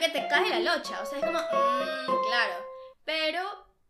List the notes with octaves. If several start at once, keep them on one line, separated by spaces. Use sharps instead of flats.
F5
F#4
F4
C#5
E5
C#5
D#5
C5